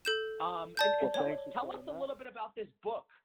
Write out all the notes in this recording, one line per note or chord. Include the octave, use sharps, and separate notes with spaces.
A4 G6 E7
D5 A5 G6
C#5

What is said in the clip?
Um, and, and Well, tell, tell us a that. little bit about this book.